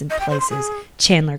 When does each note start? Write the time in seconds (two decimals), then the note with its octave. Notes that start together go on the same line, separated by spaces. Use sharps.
0.10 D#5
0.20 G5
0.30 C5
0.40 C6
0.50 G#4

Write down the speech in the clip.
and places Chandler